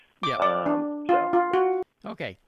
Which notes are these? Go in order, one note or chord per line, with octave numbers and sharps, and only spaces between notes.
D6
D5
D4
F4
F4
F#4